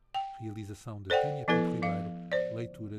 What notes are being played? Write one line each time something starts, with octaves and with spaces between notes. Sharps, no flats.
G5
A4 C5 D5 F#5 G5
F3 B3 E4 A4 B4
F3 F5
C5 D5